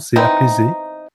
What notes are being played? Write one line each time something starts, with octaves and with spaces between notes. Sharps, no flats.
E3 B3 C4 D#4